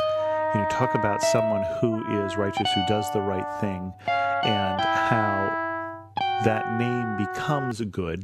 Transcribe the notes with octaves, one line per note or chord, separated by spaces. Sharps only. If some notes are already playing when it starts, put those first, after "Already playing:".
Already playing: D#5
D#4
E5
E4
G5
D4 F#5
C#4 F5
D4 F#5
E4 G5
G#5
F#4 G5